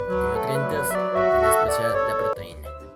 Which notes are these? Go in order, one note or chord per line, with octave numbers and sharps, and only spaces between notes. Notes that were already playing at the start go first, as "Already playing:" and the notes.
Already playing: B4
F#3
A3 A4
B4
F#3
B4
F#3 E5
D5
F#4 E5
A4 E5
A4 D5
A4 C#5